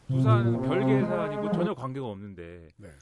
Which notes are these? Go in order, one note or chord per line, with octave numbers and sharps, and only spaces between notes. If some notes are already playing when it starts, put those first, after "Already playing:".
C3
A#2
A#2
C3
G#3
G#3
F3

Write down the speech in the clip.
두 사안은 별개의 사안이고 전혀 관계가 없는데 네.